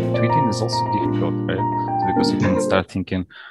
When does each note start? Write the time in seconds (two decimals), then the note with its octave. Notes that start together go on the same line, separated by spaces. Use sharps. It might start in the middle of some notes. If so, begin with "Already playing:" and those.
Already playing: A#2 F3 A3 C4 F4
0.14 D5
0.29 A#5
0.73 A#5
0.86 A#5
1.00 A#2 G3 D4 F4
1.58 A#5
1.72 A#5
1.88 G5
2.02 A5
2.16 D3 G3 A#3 D4 F4 A#4
2.30 A#4
2.45 C5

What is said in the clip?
Tweeting is also difficult, right? So because you can start thinking,